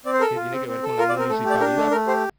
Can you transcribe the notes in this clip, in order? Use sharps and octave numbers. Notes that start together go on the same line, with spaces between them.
C4 D5
C5
A4 A#4
F4
C4
C4
A4
F4 A#4
D5
C4
A#4
A3 A4
G4
D5
D4 A#4
A3
A3 A#4
G4 C5